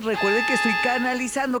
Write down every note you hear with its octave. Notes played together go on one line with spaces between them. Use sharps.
G#4 A5